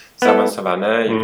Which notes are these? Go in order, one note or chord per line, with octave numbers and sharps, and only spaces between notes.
B3 E4 A4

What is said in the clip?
zaawansowane i mm -hmm.